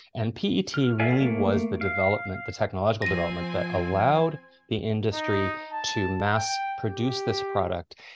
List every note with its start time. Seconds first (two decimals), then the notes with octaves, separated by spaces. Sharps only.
0.74 F6
1.00 A4 D5 E5 F5 G#5
1.21 A3 A#3
1.81 F5
3.02 F3 C4 G#5 A#6 D#7
5.13 D#4
5.72 A5
6.36 G5
6.87 G4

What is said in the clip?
And PET really was the development, the technological development that allowed the industry to mass produce this product.